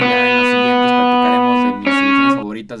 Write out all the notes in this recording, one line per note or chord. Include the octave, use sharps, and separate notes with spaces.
B3
C#4